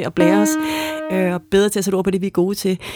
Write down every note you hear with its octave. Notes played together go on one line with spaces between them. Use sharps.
D#4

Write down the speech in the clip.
at blære os, øh, og bedre til at sætte ord på det, vi er gode til.